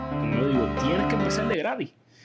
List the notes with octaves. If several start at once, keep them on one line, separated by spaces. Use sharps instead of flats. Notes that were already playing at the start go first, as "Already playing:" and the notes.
Already playing: D2 C4
D3
G3
D2
C4
D3
G3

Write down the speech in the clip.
como yo digo, tienes que empezar de gratis.